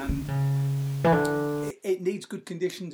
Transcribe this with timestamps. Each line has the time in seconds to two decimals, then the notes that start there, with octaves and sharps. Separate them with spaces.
0.09 D3
0.28 C#3
1.04 E3
1.12 D3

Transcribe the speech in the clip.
and it, it needs good conditions.